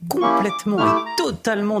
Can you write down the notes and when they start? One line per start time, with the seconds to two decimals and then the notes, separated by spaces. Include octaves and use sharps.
0.21 A#3 C#4 E4 G4 C#6
0.49 D6
0.78 A3 E4 G4 F6
0.87 E6
0.96 D6
1.06 A#5